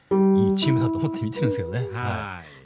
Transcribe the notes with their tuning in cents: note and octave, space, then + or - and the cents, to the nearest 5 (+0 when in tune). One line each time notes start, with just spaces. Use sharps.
G3 -20
E4 -20
B4 -35